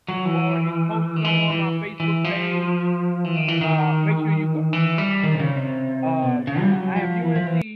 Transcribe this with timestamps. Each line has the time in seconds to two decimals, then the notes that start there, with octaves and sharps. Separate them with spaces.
0.08 F#3
0.25 E3
1.16 D#3
1.24 E3
1.50 E3
2.00 E3
2.24 F3
3.24 E3
3.36 D#3
3.48 E3
3.61 D#3
4.73 E3
4.98 G3
5.23 D#3
5.35 C3
5.40 C#3
5.55 C3
6.22 B2
6.47 C#3
6.60 G3
6.71 F#3
6.96 F3
7.21 E3
7.36 F3
7.47 E3